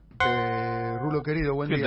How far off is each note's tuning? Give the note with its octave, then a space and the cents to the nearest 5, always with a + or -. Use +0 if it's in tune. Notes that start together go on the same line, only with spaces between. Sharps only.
C5 +0 F#5 +0 C6 -10